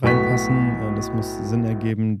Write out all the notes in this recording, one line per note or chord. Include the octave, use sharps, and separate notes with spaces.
B1 A2 B3 C#6 B6